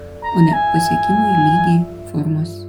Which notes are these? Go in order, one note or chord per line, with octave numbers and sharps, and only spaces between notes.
A#5
G#5